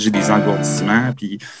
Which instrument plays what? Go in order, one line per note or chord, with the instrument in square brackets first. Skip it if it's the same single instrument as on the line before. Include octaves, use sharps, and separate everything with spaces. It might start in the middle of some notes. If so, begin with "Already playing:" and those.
[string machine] D3 A3 F#5 [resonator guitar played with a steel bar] F3 D4 E4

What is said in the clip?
j'ai des engourdissements, puis